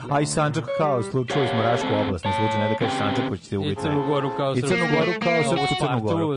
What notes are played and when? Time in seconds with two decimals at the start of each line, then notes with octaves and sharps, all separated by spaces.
0.09 D2
0.48 A#2
0.68 C#5
0.82 G3
1.30 G4 A#4 C#5 F5 F#5
1.81 G#2 C4 A4
2.25 C#5 A5
2.81 C#3 C4 C#4 G4 B4 G5
3.76 A2 C#3 C4 G#4 A5
4.71 A#3
5.02 A3
5.22 A#3
5.58 F#4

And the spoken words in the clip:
A i Sančak kao, čuli smo Rašku oblast, ne slučaj, ne da kažeš Sančak, pa ćete ubiti. I Crnu Goru kao I Crnu srpsku- Goru kao srpsku Crnu Goru.